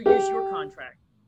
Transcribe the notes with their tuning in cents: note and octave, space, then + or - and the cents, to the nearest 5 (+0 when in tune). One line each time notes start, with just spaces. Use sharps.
G4 -15